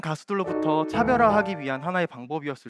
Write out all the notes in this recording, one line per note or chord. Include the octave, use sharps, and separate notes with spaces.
D#4 F#4 A4 D5
D2 A2 E3 A3 F5 C#7
G4 D5 F5 A5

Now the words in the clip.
가수들로부터 차별화하기 위한 하나의 방법이었을